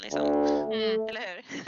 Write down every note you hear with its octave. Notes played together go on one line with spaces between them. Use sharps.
D2
A3